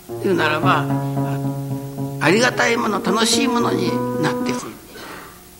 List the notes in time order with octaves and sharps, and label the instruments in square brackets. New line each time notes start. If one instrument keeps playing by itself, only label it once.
[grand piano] A#2
A#2
C#3
C#3
C#3
C#3
C#3
C#3
B2
G#4
A#3
A#3
A#3
B2
B3
B3
B3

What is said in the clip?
言うならばありがたいもの楽しいものになってくる。